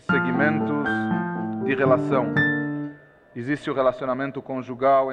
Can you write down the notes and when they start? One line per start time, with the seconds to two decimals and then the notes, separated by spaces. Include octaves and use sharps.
0.09 F3 F6
0.34 A2
0.60 A3
0.85 A2 G6
1.11 F3
1.35 A2
1.61 G3
1.86 D3
2.12 A#3
2.36 D3 A6